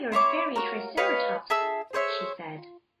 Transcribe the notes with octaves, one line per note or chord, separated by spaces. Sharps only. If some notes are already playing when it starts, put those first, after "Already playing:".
C4 E4 C#5 D6
F#4 A#4
B4 C#5 D#5 F5
G#4 E5 A5 E6
G#4 C5 C#5 E5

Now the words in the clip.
your fairy Triceratops, she said.